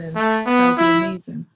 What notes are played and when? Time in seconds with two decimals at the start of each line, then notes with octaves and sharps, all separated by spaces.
0.16 A3
0.46 B3
0.78 E4